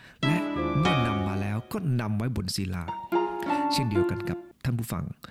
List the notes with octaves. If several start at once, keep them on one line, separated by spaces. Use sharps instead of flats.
G#3 D4 E4 E5
D#2 F4 C5 D6
C#4 F#4 D#5 G#5
A#5
F4 G#4 A#5
C#4 D4 A5
F4